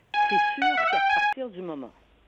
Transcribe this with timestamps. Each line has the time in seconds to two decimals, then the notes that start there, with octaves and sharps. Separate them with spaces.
0.14 G#5
0.29 G#5
0.62 F#5
0.77 E5
0.87 F#5
0.93 G5
1.09 G#5